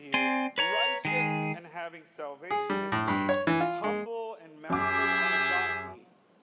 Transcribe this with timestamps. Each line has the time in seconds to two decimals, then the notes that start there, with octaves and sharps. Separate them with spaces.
0.14 C4 D5 G#5 C6
0.58 B4 C#5 A#5
1.05 D#3 G#3 G#4
2.51 G#4
2.70 G3
2.92 A2
3.08 G2
3.29 C#5
3.47 E3
3.60 F4
3.84 G#3
4.70 F#2 G4 G#4 E5 D6